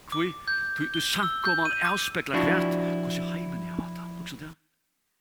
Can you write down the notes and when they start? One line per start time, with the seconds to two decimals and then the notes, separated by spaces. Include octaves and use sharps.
0.12 D6
0.48 G6
0.94 G7
1.23 E6
1.45 G6
1.65 D#7
1.85 D6
2.33 F3 D4 E4 F#4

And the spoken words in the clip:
Kvui, du, du sankomman avspekla kvært, hvordan heimen er hata. Lukk sånn det?